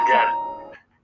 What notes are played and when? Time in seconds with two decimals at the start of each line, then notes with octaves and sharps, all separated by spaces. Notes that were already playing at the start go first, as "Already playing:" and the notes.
Already playing: A#5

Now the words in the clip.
wajar